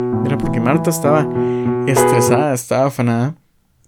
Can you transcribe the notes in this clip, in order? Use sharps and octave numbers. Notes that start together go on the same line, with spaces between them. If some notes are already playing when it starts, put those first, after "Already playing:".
Already playing: B2
A2
E3
E3
B2
B2
B2
B2 G#4 B4
B2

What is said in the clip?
¿verdad? Porque Marta estaba estresada, estaba afanada